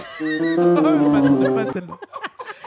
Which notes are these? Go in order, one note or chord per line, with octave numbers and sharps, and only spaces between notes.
D#3
E3
F3
D#3
D3
C#3
C3